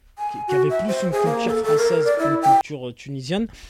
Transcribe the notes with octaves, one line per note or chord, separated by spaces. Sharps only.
G#5
F#4
E5
C5
G#4
A#3
A4
A4
A#4
D5
E4
G5